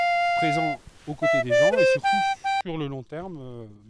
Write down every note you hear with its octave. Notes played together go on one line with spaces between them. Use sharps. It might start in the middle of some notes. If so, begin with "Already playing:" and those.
Already playing: F5
E5
D5
B4
C5
G5
G5